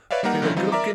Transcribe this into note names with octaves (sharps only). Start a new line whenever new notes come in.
B4 C#5 D5 E5 F5
G3 A#3 D#4 A#4 F#5
D3 D#3 F3 C#4 D#4 E4
E3 G3 C4 D#4 F4
A#4 D5 E5 A#5 D6